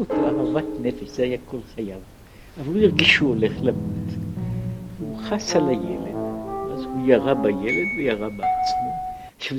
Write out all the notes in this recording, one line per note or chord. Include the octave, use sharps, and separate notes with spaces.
D4 D#4 G#4 A4 C5
F2 G#2
C3 D#3 F#3 B3
D1 G1
F2 G#2 B2 E3
A#1 F#3
A2
F3
A1
A2
G4
C4
C#3
C#7
F#5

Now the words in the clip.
אותו אהבת נפש, זה היה כל חייו. אבל הוא הרגיש שהוא הולך למות. והוא חס על הילד, ואז הוא ירה בילד וירה בעצמו. עכשיו